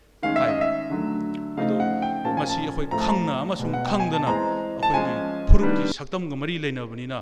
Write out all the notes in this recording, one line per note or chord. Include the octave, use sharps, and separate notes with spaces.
D#3 G#3 C#4 F5
E5
D#5
E5
D3 F#3 A3
C#3 F3 A3 C4 D#4 F5
F#5
G5
A#2 F3 A#3 C#4 A5
G#5
A5
A2 F3 A3 C4 A#5
A5
A#5
B2 G#3 B3
F#5
G5
G#5
A5
E3 G#3 C4 A#5
A5
F3 G#3 C#4 G#5
D#3 G3 B3 D4